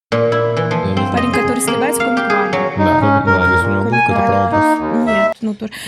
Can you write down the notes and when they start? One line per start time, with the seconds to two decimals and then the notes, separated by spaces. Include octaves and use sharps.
0.12 A#2
0.32 E4
0.57 E3
0.71 F3
0.97 C4
1.17 D#5
1.33 G#4
1.67 A#3
2.00 F5
2.17 G4
2.30 G#4
2.53 F#3
2.78 D#4
3.00 C#4
3.26 A#4
3.40 A#4
3.60 A#2
3.92 G#5
4.10 A#3
4.52 D#4
4.79 D#2
5.07 E5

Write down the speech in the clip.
Я не знаю. Парень, который сливается, комик Ваня. Да, Комик ну, Ваня. то есть у него был какой-то прообраз. Нет, ну тоже.